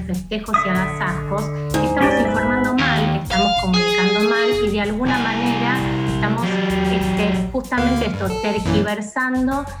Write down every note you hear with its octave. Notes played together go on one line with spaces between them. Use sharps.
D3 E5 D#6
G#2
C#4 G4 D5
B4 E5
D#2
F5
G#4
C2 G#5
F#3 G4
D2 A#3 F5
G2
A4
F#2 A#2 E3